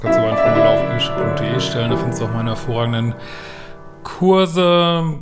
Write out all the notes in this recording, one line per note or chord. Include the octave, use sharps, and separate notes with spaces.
F#2 E4 E5
D5
E5
D3 F#3 D4 D5
E4 E5
F#2
D3 F#3
F#2
E3 G3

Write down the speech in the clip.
kannst du ein Formular auf liebische.de stellen. Da findest du auch meine hervorragenden Kurse.